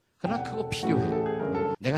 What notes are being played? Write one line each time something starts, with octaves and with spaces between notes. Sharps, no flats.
E1 E2 C3 G5
F#5
A4
A2 E3 A3 C#4 E4 F#4
G4
G#4
A4
G#4
G1 F#2 C#3 A#4
A4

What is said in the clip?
그러나 그거 필요해요. 내가